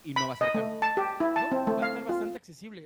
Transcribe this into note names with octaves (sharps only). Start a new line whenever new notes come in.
B5
D#5
A3
A5
G4
E4
A5
C4
A3
F5
F4